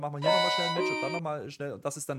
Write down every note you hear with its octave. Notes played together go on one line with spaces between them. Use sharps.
C#5 D#5 F#5 A#5 B5
D#4 F#4 D7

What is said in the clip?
machen wir hier nochmal schnell ein Match und dann nochmal schnell und das ist dann